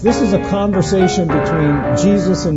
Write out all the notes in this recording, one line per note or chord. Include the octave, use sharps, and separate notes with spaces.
G#3 A#3 C#4 G#5 D#7
D#2
G#3 F4 F#5
F#1 D2 C3 G#3 D5 E6
F2 D3 F#3 D4